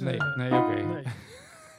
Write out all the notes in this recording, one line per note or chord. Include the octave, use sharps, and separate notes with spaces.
F6
D#4 F4 D#5 F#5 B5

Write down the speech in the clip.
Nee, nee oké. Okay. Nee.